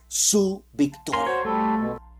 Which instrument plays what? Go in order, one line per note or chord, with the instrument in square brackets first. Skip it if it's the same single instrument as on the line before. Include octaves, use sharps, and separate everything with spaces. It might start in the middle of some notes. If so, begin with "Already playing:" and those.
[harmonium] A#3 C#4 [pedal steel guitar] A#4 C6
[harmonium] F#4 C5 [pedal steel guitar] C#5
[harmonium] G3 A4 [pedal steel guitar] A3
[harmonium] B2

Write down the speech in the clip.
su victoria.